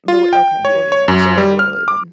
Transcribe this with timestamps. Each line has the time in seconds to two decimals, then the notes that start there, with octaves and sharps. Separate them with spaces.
0.08 F4
0.33 G5
0.65 C#5
0.92 C#5
1.08 F#2
1.38 G3
1.59 F6
1.88 D6